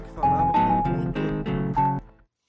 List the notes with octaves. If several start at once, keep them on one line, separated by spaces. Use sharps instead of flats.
F2 C3 D#3 G#5
G#5
A2 F#3 B3 D#4 A5
G#5
D2 C3 F3
D#3 G#3 C4
C#3 F#3 A3
C#3 F#3 A5